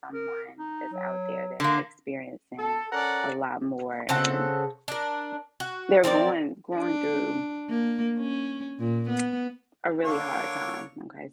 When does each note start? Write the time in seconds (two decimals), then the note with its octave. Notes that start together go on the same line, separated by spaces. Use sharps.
0.14 A#4
0.59 D#4
0.93 F#3
1.60 D3 A#3
2.59 A4
2.93 C#4 A4 A#4 D5 F#5
4.09 C#3 C4 A4 F#5
4.88 D4 A#4
5.60 F#4
6.04 F3 C4 A#4 D5
6.75 D4
7.69 A#3
8.19 C#4
8.79 A#2
9.09 B3
10.04 D3 A#3 C#5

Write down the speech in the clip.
someone that's out there that's experiencing a lot more and they're going growing through a really hard time. Okay,